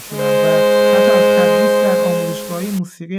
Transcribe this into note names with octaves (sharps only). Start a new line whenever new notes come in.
G#3 C5